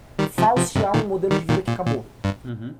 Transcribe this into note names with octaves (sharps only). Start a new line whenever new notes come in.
D#3 G3
C3 F3
C3 F3
G2 C3
A#2 D#3
D#3 G3
A#2 D#3
A#2
A#2
G2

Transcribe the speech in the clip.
falsear um modelo de vida que acabou. Uhum.